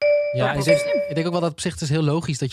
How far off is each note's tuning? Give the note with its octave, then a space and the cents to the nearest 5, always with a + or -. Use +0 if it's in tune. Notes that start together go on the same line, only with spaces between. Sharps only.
D5 -5
D5 -25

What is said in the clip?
Ja, ik denk, ik denk ook wel dat op zich het is heel logisch dat